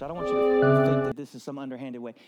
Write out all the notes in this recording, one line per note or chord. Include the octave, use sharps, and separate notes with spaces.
C4 G#4 D5
C#3 E5 F#6